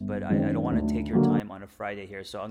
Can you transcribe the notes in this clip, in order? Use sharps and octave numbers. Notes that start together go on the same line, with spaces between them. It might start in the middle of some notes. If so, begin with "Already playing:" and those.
Already playing: G1
F#2 D#3 G#3 C4
D2
D3 F#3 A#3